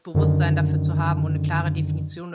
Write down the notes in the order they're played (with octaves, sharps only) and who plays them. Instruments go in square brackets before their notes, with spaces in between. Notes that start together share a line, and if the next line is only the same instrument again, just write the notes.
[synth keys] F#2 D3 D#3